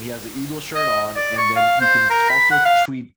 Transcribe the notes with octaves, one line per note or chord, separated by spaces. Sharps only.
D#5
D5
C#6
F5
C5
A#4
B5
F#5
F5